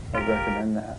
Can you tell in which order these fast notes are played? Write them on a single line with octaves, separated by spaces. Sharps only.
F4 G4 A#4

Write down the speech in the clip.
I would recommend that.